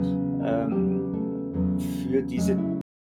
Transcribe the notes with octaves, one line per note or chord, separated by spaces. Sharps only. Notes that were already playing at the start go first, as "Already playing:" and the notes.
Already playing: E2 C#3 F#3 B3
A#4
A4
G#4
E2 C#3 F#3 G3 B3 G4
A3 A4
E2 C#3 F#3 B3
C#3 F#3 G#3 A3 G#4
E4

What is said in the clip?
ähm, für diese